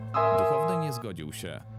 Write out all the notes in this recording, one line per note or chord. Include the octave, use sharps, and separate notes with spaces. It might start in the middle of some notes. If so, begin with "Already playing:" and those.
A#4 E5 G#5 C6 D#6 E6